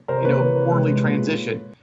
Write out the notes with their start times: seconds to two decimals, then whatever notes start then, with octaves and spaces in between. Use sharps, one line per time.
0.08 C3 A#4 C5
0.24 A#3 B4 C#5
0.40 E3
0.56 C3
0.72 G#3
0.87 G#3
1.04 A#2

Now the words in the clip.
you know, orderly transition.